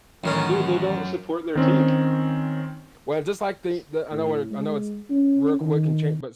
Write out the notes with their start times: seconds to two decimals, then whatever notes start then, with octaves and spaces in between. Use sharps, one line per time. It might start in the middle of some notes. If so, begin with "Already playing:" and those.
0.24 A1 F#2 D#3 C#4
1.55 D#3 C4 C#4
4.11 A2
4.51 G#3
5.10 C#4
5.60 D#3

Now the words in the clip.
Dude, they don't support their team. Well, just like the, the I know I know it's real quick and change, but